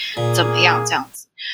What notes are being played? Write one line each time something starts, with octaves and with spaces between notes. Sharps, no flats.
A#2 A#3 G#4